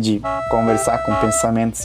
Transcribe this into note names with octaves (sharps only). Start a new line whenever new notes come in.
C#4 E5
G4
C#4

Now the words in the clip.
de conversar com pensamentos